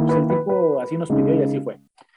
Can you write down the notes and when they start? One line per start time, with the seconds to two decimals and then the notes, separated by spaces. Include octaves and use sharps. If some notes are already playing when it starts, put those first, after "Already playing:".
Already playing: D#3 A#3 E4
0.09 B4
0.30 B4
0.49 B4
1.09 C#3 G#3 D#4